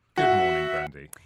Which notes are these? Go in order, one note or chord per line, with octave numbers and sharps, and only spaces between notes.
F#4 E5